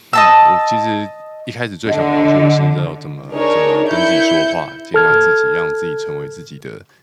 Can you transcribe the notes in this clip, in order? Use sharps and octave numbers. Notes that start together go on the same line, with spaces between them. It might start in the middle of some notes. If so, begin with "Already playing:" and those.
D#5 A5 E6
D3 D#5
D4 D#4 G#4 A#4 C#5
E4 G6 C#7
A4 F6 G#6